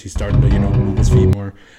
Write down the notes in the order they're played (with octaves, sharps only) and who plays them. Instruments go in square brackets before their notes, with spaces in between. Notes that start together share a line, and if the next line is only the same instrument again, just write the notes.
[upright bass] A3
A#1 C3
G2 G#3
B2
D#1 B3
F#2 B2